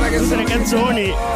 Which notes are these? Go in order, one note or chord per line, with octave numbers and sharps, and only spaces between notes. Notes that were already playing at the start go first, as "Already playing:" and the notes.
Already playing: F#3 C#4 D#4 E4
A3
B3
C#4
A3
G#3
F#3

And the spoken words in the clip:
Tutte le canzoni.